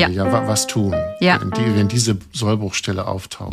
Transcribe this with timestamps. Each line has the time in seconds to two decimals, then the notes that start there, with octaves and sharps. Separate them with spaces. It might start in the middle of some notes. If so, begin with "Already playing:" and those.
0.25 C4
0.92 D#5
1.28 D#6
1.52 A3